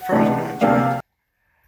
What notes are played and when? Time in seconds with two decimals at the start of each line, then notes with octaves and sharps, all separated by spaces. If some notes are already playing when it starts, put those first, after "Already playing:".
Already playing: F#5
0.12 C#2 C3 E3 A3 D4
0.61 D2 C3 F3 A#3 D4 F5